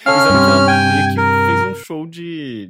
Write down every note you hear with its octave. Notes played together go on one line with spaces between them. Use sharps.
C#4 A4 F5 F6
G2 C3
G5 G#5
A#4